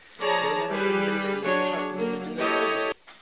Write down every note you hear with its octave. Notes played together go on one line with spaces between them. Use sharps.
F3 G#4 C#5 D5 A5 A#5
G3 G4 G#4 B4
F#3 D4 G#4 C#5
F#3 A#3
E4 G4 A4 C#5 D#5